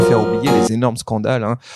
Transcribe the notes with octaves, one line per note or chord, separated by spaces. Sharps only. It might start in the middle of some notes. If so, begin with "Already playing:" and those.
Already playing: F#2 F3 A#4
A#2 F#3 G#4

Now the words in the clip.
de faire oublier les énormes scandales hein,